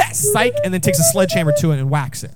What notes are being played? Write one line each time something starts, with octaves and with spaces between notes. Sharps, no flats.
G#4
B4
D5
C#5
E5
C#5
E5
D5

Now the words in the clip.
psych, and then takes a sledgehammer to it and whacks it.